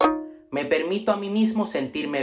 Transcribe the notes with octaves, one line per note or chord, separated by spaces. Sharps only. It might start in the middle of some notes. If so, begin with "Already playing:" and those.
D#4 F4 C#5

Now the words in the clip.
Me permito a mí mismo sentirme